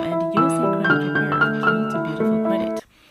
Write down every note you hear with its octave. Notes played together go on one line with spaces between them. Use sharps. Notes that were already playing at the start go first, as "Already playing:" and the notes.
Already playing: E4
E4
E3 E6
G3
G6
D3 F6
D3 G6
E6
A3 F6
E6
A3 F6
E4
A3
E4